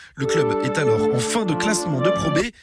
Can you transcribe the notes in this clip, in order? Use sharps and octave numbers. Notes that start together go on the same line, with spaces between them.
G3 D4 A4
D3 A3 D4
F3 A3 D4
F3 A3 C#4 D5